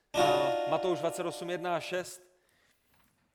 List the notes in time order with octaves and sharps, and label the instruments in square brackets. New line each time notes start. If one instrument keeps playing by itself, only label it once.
[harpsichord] D4 D#4 F4 F#4